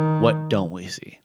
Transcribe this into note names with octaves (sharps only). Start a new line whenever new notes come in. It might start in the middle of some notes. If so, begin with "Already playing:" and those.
Already playing: D#3